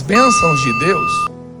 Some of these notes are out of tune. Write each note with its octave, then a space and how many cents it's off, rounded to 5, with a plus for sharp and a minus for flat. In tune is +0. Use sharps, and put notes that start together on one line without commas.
D6 +45